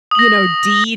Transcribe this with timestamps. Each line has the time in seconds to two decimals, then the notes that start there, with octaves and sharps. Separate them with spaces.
0.11 D#6
0.15 F#7
0.19 A#6